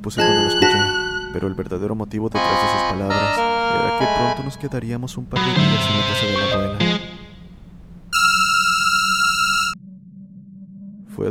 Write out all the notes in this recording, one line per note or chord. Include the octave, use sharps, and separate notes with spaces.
F3 G#4 D#5 A5 F#6 G#6
F#4 A5 A#6 B6
C4 F4 D#5 G#5 B5 C#6
D4 D#5 A5 A#5 E6 F6
A#3 A#4 F6
G#3 A3 G#5 B5
F#3 B5 D#6
D3 F#3 C5 E5
G2
C#6 G6
C#2 D#5 D#6
F3 G#3
E6 F6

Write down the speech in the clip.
puse cuando lo escuché, pero el verdadero motivo detrás de sus palabras era que pronto nos quedaríamos un par de días en la casa de la abuela. Fue